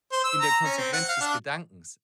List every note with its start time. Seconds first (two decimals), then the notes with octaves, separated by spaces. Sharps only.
0.12 C5
0.24 E6
0.41 A#5
0.65 C#4
0.78 C4
0.93 F#5
1.09 F5
1.21 D4